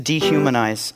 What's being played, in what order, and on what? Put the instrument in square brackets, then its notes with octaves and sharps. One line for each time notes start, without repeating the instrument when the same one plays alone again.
[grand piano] A2 E3 B3 [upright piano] G3 G4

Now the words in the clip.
dehumanize